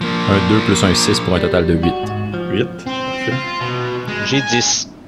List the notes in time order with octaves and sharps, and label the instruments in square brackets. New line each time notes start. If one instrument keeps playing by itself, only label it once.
[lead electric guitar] F3 A#3
[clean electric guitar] G3
F#4
G#2
F3
[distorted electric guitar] C4
F4
B2
G#3
G#5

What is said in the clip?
Un 2 plus un 6 pour un total de 8. 8. Parfait. Moi, J'ai 10.